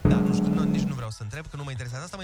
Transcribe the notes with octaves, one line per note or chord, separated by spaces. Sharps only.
D3 F#3 G#3 D4